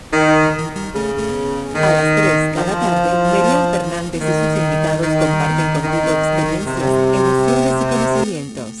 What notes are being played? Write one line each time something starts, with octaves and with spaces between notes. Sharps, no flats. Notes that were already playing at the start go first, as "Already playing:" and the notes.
D#3
C#3
D#3
F3
D#3
D#3
D#3
C3